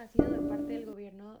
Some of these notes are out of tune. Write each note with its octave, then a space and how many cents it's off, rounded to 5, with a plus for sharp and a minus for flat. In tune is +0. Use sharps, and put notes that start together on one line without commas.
D4 -15